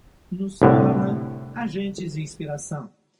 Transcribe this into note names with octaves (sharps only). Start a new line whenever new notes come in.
C2 A2 D3